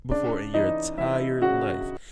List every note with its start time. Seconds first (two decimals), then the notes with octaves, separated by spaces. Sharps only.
0.11 C#3 D4 D5
0.54 E3 D#4 D#5
0.98 E3 E4 E5
1.42 C#3 F#4 F#5